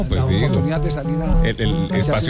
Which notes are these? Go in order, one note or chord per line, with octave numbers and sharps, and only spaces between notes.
C3
E3
D3
F#3
E3
D3
E3
F#3
E3
D3
E3
F#3
D3